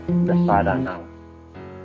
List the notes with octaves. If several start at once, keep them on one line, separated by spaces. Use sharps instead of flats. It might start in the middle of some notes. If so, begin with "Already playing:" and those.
F3
F3
E2
C3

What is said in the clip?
the father now.